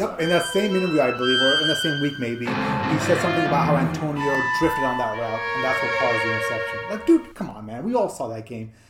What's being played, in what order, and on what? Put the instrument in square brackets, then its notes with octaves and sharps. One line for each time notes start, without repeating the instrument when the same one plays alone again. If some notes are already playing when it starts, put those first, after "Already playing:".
[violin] B4 G6
E6
F#6 G6
[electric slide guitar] C#3 G#3 C4 A4 C5 A5
G#2 C#3 C4 E4
G#2 C5 D5 E5
F4
E2 D#3
[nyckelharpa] A5 B5
[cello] A#4 C#5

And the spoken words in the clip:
Yep, in that same interview, I believe, or in that same week, maybe he said something about how Antonio drifted on that route, and that's what caused the interception. Like, dude, come on, man, we all saw that game.